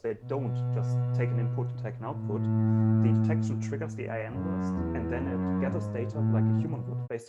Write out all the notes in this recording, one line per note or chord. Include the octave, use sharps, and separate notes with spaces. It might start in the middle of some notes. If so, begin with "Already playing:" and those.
B2
A2
F#2
E2
F#2
G#2
A2
B2